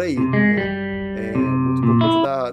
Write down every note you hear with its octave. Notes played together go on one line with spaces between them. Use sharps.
C3
G#3
G3
C3
A#2
E4